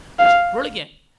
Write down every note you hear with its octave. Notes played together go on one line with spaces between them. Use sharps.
F5